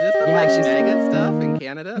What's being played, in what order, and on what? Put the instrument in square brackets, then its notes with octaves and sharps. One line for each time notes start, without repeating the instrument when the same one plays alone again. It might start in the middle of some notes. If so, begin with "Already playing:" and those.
Already playing: [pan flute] D#5
[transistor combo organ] G4
C#4
A#3
D#3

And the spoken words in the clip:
this the Yeah, like mega stuff in Canada?